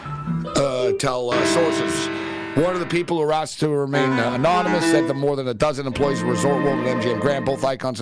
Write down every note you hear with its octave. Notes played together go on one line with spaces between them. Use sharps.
D3 E6
E3 A#3
B4 C5 D5 D#6 E6
G4
G#2 D3 G3 D#4 E4
C3
B3
D2
G#3
G#2
E3
F3 A#3 D#4 A4 C5 D#5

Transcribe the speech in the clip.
uh, tell uh, sources. One of the people who asked to remain uh, anonymous said that more than a dozen employees of Resort World and MGM Grand, both icons